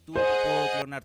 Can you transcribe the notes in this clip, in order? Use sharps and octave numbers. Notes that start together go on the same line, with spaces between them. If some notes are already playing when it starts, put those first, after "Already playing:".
G#4 C5 D#5 F#5